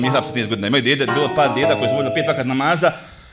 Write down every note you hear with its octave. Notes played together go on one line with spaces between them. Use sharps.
D#3 A4
G3 F4 F#4 A#5
C#4 D#4
G#2 E5